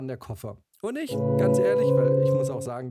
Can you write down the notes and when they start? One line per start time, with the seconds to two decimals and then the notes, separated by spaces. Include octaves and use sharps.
1.11 A2 C#3 B4
1.81 C#3 C5